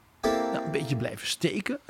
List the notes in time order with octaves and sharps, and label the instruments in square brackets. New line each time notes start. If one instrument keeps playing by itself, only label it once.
[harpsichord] A#3 C4 E4 G4 A4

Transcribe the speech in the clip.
ja, een beetje blijven steken